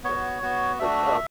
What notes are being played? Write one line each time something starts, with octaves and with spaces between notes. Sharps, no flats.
B3 F#4 C#5
B3 F#4
A3 D4 F#4 E5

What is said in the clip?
stuff. But uh,